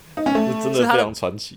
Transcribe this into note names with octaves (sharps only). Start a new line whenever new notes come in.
D#4
C#4
A3